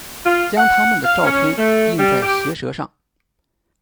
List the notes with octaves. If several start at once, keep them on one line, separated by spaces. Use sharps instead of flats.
F4
F#5
F5
C#4
A3
G3
G4